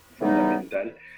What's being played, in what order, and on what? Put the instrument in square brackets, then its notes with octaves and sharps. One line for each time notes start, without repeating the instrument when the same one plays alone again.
[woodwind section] C#3 E3 G3 B3 D#4